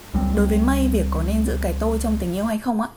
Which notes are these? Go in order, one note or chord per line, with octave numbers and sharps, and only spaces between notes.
C#2 G3 G#3 C4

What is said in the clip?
Đối với Mây, việc có nên giữ cái tôi trong tình yêu hay không á,